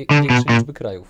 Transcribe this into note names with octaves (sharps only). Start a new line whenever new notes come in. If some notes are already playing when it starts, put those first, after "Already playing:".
D3
B2
A#2